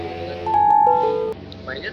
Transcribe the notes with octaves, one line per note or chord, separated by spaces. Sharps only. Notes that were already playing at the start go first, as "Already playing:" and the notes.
Already playing: F#5
A5
G#5
A5
B4
A4